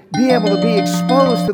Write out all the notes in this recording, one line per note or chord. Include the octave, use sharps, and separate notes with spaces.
D4 G5
F3 F5
D4 D5
F3 D5
D4 F5
F3
D4 F5
D5
F3 F5